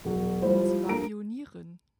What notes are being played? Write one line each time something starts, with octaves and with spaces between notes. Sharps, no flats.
E1 F#3
F3 G3 E4 C5
A#3 D4 A#5 D7